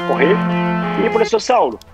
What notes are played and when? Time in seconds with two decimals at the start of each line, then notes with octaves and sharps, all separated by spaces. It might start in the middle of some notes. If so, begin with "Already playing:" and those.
Already playing: F3 F4
0.16 A3
0.49 A3
0.82 G#4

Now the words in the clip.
correr. E falei, seu Saulo,